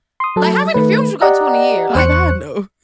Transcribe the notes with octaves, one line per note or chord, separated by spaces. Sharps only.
C6 D#6
F#3 A4
D#3 A3 B4
G4 D5 D#5 F#5 A#5
E2 C5 C#6 F#6 C#7